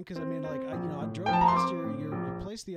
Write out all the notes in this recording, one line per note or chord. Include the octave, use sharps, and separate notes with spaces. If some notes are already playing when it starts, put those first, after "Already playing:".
C4
C4
A#1
A2
F3 G5
A5
A#5
C6
C4 D6
A2
A#1